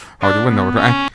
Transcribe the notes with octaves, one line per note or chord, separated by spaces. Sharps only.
D4
B3
C#4